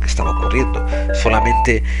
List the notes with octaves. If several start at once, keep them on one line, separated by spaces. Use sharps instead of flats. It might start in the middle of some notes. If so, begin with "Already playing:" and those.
B5
D4 D6
B5
B4 D6
D4 B5
B4 G5
D4 D5
B4 D5
D4 E5
A5
B4 B5
A5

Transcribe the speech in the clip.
qué estaba ocurriendo. Solamente